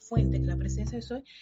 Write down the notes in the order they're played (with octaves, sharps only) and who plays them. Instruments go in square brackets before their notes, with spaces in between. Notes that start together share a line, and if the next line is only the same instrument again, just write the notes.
[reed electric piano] C2